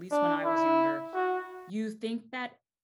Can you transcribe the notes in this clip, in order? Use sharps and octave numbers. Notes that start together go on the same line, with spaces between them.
D4
E4
F#4